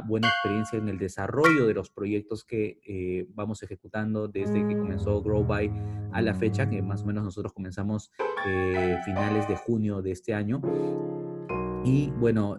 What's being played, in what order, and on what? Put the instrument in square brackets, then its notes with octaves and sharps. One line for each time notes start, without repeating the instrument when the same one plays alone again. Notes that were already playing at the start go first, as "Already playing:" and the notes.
[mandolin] F5 C#6 [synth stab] F#6 G6 C7
[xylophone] C#6 F6 A#6 B6 D7
[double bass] A2 G#3
E2 G2
E2 B2
G#2
F#2
G#2
[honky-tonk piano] G#4 A4 B4 C5
G5 C#6 G#6 A6
E5 F#5 G5 B6
D5 D#5 F#5 G5 C6
[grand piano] C#3 F3 D#4 F4 G#4 A4
B1 F#4 A#4 C6 D#7